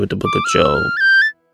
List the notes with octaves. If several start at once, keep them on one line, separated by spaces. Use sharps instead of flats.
D6
F6
E6
F6
A6
G6
A6